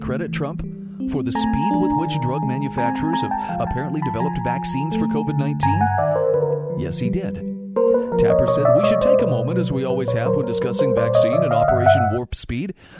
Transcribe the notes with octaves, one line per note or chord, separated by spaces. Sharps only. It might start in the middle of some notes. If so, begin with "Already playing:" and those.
Already playing: D3 A3
E3
G3
C4
A3 G#5 A#5
D4
D#3
G#3
C4 G#5 A#5
G#5 A#5
G#3 G#5 A#5
G5 A5
F3 F5 G5
G5 A5
F3
A5 B5
F3 G#5 A#5
F3
A3
D3
G2 G#5 A#5
F#5 G#5
D#3 D5 E5
A#4 C5
D3 B4
A#4
B4
F3
G3
G3
A#3 A#4 C5
B4
F3 A#4
C#5 D#5
B2 C#5 D#5
D5 E5
G#3 C#5 D#5
C5 D5
B2 B4
F#3
A#2 B4
B4 C#5
F#3 A#4 C5
A#4
G3 B4
A#4 C5
A#2 C5 D5
C#5 D#5
D3 D5 E5
D#5 F5
G2 E5 F#5
E5 F#5